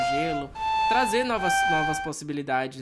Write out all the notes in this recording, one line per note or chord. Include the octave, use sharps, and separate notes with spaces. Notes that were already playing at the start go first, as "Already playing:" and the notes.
Already playing: F5
A5
G5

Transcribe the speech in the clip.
gelo, trazer novas, novas possibilidades,